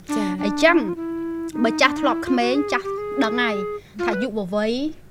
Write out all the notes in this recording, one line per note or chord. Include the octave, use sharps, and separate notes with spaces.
D4
D4
D4
D#4
F4
E4
D#4
D4
D#4
E4
F4
F#4
G#4
G4
G4
G#4
F4
B4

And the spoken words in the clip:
ចា៎អញ្ចឹងបើចាស់ធ្លាប់ក្មេងចាស់ដឹងហើយថាយុវវ័យ